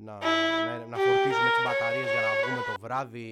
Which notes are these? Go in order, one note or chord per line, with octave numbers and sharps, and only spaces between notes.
E4
G4
A#4
C#5
C#5
B4